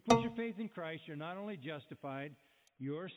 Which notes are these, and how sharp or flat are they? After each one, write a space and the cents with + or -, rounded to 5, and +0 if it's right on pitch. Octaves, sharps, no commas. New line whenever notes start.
A#3 -25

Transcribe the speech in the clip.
put your faith in Christ, you're not only justified, you're